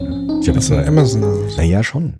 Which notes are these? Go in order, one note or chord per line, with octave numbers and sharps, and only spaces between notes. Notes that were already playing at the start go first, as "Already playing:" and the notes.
Already playing: A#1 G#2 F3 C4 C#4
C#4
D#4
C2 C3 D#3 C4
C#4
G4
G#1 G#2 D#3 G#4